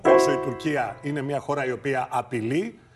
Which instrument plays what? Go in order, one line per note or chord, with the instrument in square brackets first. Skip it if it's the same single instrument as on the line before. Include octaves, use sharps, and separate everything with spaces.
[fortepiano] E4 F#4 C5